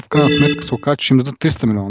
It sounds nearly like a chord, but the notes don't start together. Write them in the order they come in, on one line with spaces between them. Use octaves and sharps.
A4 E3 D4